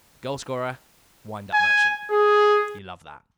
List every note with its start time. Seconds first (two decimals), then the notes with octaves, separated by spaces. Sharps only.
1.54 G#5
2.10 G#4